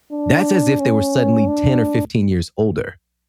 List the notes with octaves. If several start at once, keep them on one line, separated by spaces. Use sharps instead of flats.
D4
C#4
D4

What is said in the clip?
that's as if they were suddenly 10 or 15 years older.